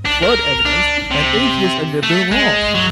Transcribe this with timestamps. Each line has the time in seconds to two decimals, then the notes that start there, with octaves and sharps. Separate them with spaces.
0.05 D4
0.23 A#4
0.65 D4
1.11 C3
2.03 A3
2.31 G#3
2.75 F#3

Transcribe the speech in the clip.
flood evidence, and atheists admit they're wrong.